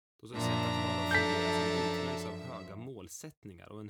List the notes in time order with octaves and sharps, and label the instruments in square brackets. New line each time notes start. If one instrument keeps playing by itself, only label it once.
[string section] F#2 F3 E5 [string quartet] A#2 [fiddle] D4 A#5
[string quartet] A4 [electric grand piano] G6 B6